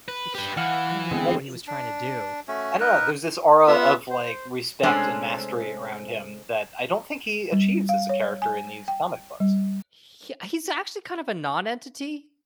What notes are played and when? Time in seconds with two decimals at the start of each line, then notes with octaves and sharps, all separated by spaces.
0.08 B4
0.35 G4 B4
0.57 E3 F5 F#5 F6
1.11 G#3 B3 C4
1.67 D4
2.48 A3 C#4 F#4
2.80 D#4 A#4 B4
3.68 B3 F4 B4 E5 F#5 E6
4.10 C5
4.83 C3 G#3 A3 C#4 D4 C5
7.52 G3
7.89 F5
8.09 C#5
8.42 G#5
8.88 G5
9.40 G3